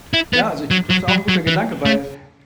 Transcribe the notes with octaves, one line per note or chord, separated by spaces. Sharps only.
E4
B3
F#3
F#3
F#3
F#3
E3
A3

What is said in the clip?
Ja, also ich, das ist auch ein guter Gedanke, weil